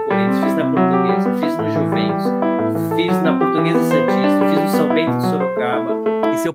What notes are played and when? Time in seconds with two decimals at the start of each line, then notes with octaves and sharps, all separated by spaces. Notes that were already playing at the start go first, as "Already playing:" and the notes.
Already playing: A4
0.10 G3
0.27 C4
0.43 E4
0.60 C3
0.77 F#3
0.93 G4
1.09 G3
1.25 B3
1.43 E4
1.59 A2
1.76 E3
1.92 G3
2.09 G3
2.25 B3
2.42 E4
2.59 A2
2.75 E3
2.91 A4
3.08 F#3
3.24 C4
3.41 G4
3.58 E3
3.74 B3
3.91 C5
4.08 G3
4.24 D4
4.41 G3
4.57 G3
4.73 B3
4.90 E4
5.07 B2
5.23 F#3
5.40 C5
5.57 A3
5.73 E4
5.89 A3
6.06 A3
6.23 E4